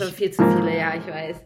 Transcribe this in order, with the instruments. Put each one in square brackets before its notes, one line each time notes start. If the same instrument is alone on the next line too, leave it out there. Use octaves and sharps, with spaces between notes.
[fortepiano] G#2 F3 A#3